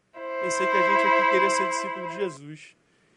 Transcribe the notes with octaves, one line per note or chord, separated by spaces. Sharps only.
E4 C5